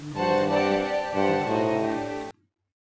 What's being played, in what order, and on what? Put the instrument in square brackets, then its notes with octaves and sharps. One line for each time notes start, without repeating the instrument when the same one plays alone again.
[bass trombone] G2 [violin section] F#4 C5 F#5 A5
[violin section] C4 G4 D5 F#5 A5
G4 D5 A5
[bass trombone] G2 [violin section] G4 C5 F#5 A5
[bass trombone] A2 [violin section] D#4 F#4 C5 D#5
[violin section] A3 D4 G4